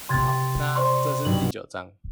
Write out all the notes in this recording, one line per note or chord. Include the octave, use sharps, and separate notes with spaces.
C3 C6 G#6 A6
C5 D5 C6 C#6
B1 G2 F#7